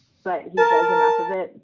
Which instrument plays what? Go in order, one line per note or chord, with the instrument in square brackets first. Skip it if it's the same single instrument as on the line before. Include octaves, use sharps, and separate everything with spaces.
[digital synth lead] A#4 [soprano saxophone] A5